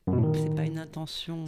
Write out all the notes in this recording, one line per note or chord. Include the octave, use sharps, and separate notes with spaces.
F#2
B2
A2
D#3